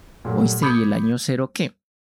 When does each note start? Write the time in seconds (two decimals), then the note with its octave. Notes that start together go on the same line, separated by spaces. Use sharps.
0.25 A#2 F#3 G3 A3
0.62 B5 D6 D#6 G6 G#6 C#7